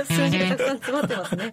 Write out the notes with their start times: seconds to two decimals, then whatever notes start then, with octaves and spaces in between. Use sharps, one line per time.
0.10 E3
0.32 F#3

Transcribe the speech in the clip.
数字がたくさん詰まってますね。